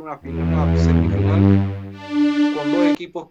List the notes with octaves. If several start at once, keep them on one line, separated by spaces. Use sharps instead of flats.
E2
G2
D4
D4